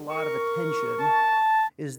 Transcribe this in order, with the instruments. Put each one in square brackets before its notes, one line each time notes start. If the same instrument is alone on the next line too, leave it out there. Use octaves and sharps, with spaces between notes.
[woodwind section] A#4 C#6
[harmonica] A5